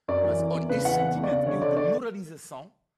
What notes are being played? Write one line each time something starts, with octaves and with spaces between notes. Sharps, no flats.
F#2 D5
E3
E3
E2
C#3 B4
E3 F#5
E2
E2
D5
C#3
D3 C#5
D3 D5
D5